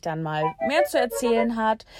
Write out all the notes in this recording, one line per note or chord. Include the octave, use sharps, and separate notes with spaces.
G5 B5
E5 G5
D5 F#5
C#5 E5
A#4 C#5
A#4 C#5
B4 D5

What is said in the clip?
dann mal mehr zu erzählen hat.